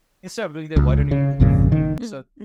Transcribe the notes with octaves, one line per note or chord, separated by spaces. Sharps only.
C#2
C#3
G#1 F2 A#2 C#3
D#3